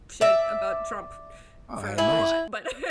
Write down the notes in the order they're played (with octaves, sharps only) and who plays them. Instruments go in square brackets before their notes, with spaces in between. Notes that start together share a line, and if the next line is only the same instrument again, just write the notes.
[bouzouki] D5 E5
[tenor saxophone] E4 [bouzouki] G#5